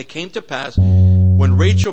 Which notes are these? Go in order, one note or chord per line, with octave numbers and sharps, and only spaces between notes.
F#2